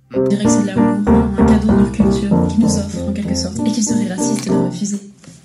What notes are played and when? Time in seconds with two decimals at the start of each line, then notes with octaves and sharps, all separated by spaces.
0.14 C3 G3 C4
0.44 A#2 A#3 D4
0.76 A#2 A#3 D4
1.07 D2 C3 G3 A#3
1.38 D2 C3 G3 A#3
1.69 C2 A#2 G3
2.00 C2 A#2 G3
2.31 F2 D3 F3 A#3 D4
2.62 F2 D3 F3 A#3 D4
2.93 F2 F3 C4
3.25 F2 F3 C4
3.55 A#2 A#3 D4
3.86 A#2 A#3 D4
4.18 C3 A#3 D4
4.49 C3 A#3 D4